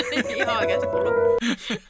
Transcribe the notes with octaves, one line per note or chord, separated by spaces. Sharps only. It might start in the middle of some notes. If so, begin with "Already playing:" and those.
Already playing: B4
C#5
E5
B4
C#5
B4
A#4
B4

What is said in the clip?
ihan oikeesti pulu.